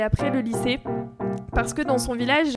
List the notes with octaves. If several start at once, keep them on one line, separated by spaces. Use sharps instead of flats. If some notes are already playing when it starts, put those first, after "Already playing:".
A#2 G3 C4 F4 D5
C2 A#2 G3 A#3 G4
C2 A#2 G3 A#3 G4
C2 A#2 G3 A#3 G4
C2 A#2 G3 A#3 G4
A#2 A#3 F4
A#2